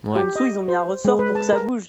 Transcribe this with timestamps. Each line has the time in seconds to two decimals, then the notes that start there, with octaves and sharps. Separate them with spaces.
0.16 G4
0.36 D#5
0.68 C5
1.05 G#3
1.19 B4
1.35 A5
1.53 A#4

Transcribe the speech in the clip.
Ouais. En dessous, ils ont mis un ressort pour que ça bouge.